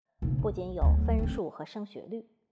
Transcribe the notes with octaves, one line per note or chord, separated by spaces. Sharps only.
B1 C#3
F#2
D2 F#3
D2 C4